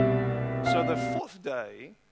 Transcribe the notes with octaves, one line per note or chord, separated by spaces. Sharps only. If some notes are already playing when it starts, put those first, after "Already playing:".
Already playing: C2 B2 G3 D5 E5
F5